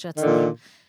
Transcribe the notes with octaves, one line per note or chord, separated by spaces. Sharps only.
A#2 D3 D#3